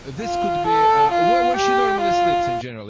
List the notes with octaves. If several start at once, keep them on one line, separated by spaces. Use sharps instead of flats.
F4
A4
F4
G4
F4